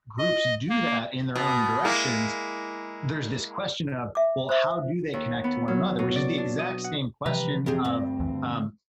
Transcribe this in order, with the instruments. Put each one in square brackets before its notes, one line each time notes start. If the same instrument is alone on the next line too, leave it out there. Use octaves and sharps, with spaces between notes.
[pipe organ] D#5
A#3
[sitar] B2
G#3 A#3 E4
[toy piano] E5 D6
C5 E5
[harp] D#2
B3
F#3
B2
D5
D4
D#5
F#5
[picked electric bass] C3 E3 F3 [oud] G3 [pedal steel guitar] B4 A#5
[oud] F2 G4 G#4 [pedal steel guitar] C4
[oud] D2 G2
[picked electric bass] C2 F2 E3
D3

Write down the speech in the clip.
groups do that in their own directions, there's this question of, well, how do they connect to one another? Which is the exact same question of, um,